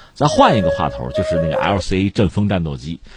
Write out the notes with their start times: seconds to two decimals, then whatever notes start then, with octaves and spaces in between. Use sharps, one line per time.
0.28 D#5
0.36 C#5
1.14 D#5
1.34 C#5
1.53 C5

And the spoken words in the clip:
再换一个话头，就是那个 LCA 阵风战斗机。